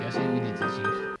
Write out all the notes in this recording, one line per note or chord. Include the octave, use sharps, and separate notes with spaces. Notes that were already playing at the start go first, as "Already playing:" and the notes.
Already playing: C3 F3 G#3
C3 F3 G#3
C3 G3 D#6 G6
D#6 G6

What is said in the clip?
Y'all see what we did to the Chiefs.